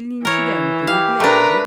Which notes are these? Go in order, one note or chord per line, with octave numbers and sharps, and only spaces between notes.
E3 A#4 C#5
G4 F5
A3 D4 A#4 B4 A#5